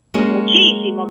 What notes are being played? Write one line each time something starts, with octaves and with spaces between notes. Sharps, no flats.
F#3 G#3 A#3 C#4 F#4 G#4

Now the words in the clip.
muchísimo,